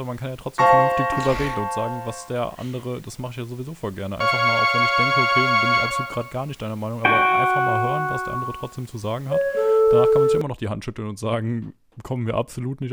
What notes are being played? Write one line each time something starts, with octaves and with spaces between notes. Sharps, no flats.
C5 F5 A5 C#6 A#6
C#5 F5 C#6
F#4 G5
C#5
A4